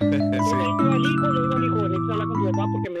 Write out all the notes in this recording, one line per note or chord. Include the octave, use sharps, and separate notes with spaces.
G#2 G#3 D4 D5
E5
B5
D6
D6
C#3 F#3 A3 C#4 E4 E6
D6
F#6
E6
D6
D6
A2 E3 B3 E4 E6
D6
C#6
A2 G#3 C#4 E4 B5
A5